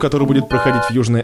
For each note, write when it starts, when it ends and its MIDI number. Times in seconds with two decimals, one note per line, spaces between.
0.20 0.41 50
0.20 0.41 57
0.20 0.41 62
0.51 0.88 71
0.51 0.88 74
0.51 0.88 80
0.51 0.88 84
0.51 0.88 89
0.51 0.88 90